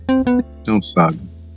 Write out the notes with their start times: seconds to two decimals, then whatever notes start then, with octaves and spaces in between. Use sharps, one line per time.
0.09 C4
0.27 B3